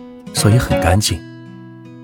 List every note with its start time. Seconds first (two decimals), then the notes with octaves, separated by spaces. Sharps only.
0.37 D#3 F3
0.52 C#4
0.70 F#3 C#4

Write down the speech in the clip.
所以很干净。